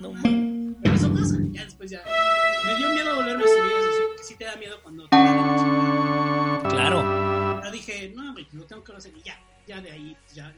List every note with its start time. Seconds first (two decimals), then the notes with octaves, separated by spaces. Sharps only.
0.25 A#3
0.85 F#1 D2 G2 E3
2.08 E5
3.40 A4
5.12 D3 C#4 F#5 A5 C#6
6.65 G2 E5